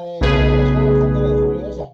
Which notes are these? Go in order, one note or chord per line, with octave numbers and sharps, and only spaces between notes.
B1 C#3 A3 G#4 B4